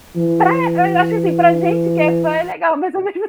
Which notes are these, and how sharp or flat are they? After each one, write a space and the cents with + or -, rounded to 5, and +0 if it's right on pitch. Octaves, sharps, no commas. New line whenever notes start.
E3 +35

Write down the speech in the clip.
Pra, eu acho que assim, pra gente que é fã é legal, mas ao mesmo